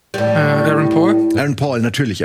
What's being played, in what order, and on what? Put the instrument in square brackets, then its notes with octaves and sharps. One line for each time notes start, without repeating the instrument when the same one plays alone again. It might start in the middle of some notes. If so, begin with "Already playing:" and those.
[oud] A2 G3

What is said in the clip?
Äh, Aaron Paul. Aaron Paul, natürlich.